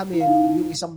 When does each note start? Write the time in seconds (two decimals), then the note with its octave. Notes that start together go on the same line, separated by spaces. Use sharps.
0.13 E4
0.21 F5
0.28 D#4